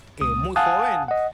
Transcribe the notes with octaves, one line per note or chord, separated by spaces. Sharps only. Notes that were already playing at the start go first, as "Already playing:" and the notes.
C#2 D#6
F5 F#5 G#5 A5 D#6 F#6
D#5 F#5